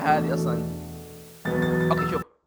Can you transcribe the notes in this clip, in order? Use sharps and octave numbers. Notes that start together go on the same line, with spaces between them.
E2 B2 A3 D4
E2 B2 F#3 B3 A6
A6
A6
E6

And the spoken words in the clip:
هذه أصلا. okay شوف